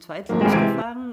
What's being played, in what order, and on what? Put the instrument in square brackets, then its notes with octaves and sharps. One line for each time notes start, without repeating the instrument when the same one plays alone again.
[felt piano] F2 G#2 F#3 [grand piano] A#3
[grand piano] A1 G#5 [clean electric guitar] G#3 C4 [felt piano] A3 F4 G#4
[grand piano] C3 E3 [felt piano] G#6 D7